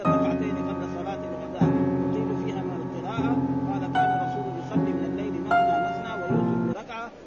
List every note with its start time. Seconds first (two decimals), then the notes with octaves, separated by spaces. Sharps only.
0.05 F2 C#3 F#3 D#5 D#6
1.61 F1 F2 C#3 F#3
3.17 F1 F2 C#3
3.95 F#5 F#6
4.73 F2 C#3 F#3
5.51 F5 F6
6.29 C2 A#2 F3